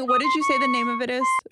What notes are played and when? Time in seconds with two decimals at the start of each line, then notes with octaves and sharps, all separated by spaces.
0.08 D#6
0.24 C6
0.41 C#6
1.21 C6